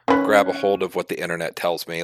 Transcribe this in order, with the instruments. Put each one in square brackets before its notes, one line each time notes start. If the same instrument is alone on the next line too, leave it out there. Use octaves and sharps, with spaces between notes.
[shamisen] D#3 B4 [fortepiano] C#4 F#6